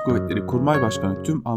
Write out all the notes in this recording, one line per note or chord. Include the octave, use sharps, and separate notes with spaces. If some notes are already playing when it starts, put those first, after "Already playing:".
Already playing: D#5
F#2
F#2
E3
F#2 C#5
C#3
F#2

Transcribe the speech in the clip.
Kuvvetleri Kurmay Başkanı Tüm